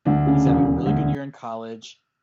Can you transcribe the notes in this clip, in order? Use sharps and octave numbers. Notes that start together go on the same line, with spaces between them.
D2 D4
C#3
E1
E1
D2